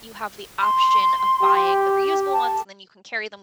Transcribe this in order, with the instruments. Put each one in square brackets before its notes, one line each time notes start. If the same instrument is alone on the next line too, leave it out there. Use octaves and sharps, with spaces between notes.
[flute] C6
[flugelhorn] G4
[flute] A5